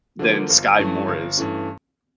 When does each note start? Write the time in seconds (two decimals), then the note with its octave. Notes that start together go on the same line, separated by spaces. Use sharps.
0.19 D3 F3 A#3
0.50 G1
0.78 G2 E3 A3 C#4
1.08 G1
1.37 G2 E3 A3 C#4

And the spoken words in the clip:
than Skyy Moore is.